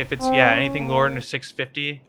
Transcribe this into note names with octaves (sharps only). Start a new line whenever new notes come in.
C4
C#4
A#3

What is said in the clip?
if it's yeah anything lower than a 650,